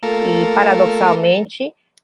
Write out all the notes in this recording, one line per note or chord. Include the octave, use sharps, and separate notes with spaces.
A3 A#3 F4 A4 A#4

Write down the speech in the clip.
E, paradoxalmente,